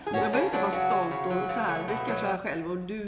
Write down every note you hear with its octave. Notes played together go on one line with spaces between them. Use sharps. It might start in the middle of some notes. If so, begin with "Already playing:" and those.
G#4
C#4 F#4
C#3 D4
F#3 D4
C#3 F#4
C#4
C#3
F#3
C#3
A3
B2
F#3